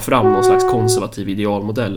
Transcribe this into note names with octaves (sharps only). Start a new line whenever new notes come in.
F#4